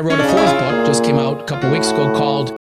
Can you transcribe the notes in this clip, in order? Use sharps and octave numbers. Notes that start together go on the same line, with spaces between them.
C#4
C#3 D4
D#4
E4
F4
A#2 G#4
F4
A2 F#4
F#4